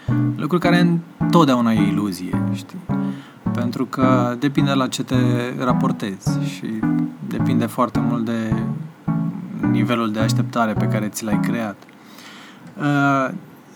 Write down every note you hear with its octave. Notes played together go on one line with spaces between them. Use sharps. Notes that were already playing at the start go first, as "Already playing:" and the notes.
B2 A3 D4
E3 B3 D4
E3 A3 D4
E3 A3 D4
A2 G3 C#4
C#3 G3 C#4
A2 F#3 A3
B2 G3 B3 D4
C#3 G3 C#4
B2 A3 D4
E3 G3 B3
D3 F#3 C#4
E3 B3 D4
A2 E3 A3 D4
D3 A3 C#4
C#3 F#3 A3
E3 A3 C#4
B2 G3 D4
B2 A3 C#4
B2 F#3 A3
E3 G3 C#4